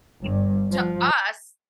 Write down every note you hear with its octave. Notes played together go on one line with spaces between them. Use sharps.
G1 G2
F3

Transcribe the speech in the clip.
it, to us